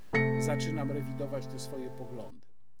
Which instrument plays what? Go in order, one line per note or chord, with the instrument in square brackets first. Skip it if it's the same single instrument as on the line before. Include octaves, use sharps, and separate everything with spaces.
[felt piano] C3 A3 A4 A#6 C#7